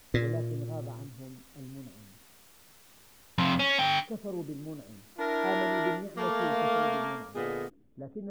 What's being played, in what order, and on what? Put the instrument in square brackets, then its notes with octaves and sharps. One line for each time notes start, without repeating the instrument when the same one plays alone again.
[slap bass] A#2
[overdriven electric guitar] F2 C3
C#4
D3 G5
[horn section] D4 E4 A#4
A3 A#3
A#2 D3 B3 G#4 D#5